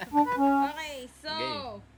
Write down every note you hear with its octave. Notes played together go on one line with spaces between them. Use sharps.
D4
B4
C#4